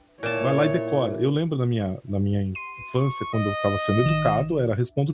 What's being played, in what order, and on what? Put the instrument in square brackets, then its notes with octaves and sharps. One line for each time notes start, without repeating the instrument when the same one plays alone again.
[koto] A#2 A5 [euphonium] E4 [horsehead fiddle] C#5
[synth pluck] C6 D#7
[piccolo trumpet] C#6
D#5
[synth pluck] A1 D#3 E7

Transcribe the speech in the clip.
vai lá e decora. Eu lembro na minha, na minha infância, quando eu estava sendo educado, era responda o